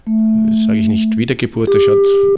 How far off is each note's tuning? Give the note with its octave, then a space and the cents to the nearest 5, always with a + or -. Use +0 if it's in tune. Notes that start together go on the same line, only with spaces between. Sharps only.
A3 +0
G4 +25